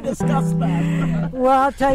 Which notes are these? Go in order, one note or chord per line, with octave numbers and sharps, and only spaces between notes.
E3 G3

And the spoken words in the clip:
discussed that. Well, I'll tell